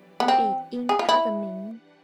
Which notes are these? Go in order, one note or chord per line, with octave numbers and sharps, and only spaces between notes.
B3
C4
G#4
F4
E4